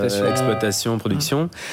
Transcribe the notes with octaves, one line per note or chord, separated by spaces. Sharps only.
C#5 E5 G5 D#6